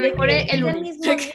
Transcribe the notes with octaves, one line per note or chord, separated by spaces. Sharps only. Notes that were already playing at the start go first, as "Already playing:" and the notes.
Already playing: F#4
D2 C3 E3
E3 B3 D4